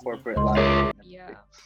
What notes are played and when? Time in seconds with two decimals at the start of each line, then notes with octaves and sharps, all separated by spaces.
0.36 C#2 D#5 C6
0.57 F4 G#4 A#4 C#5 E5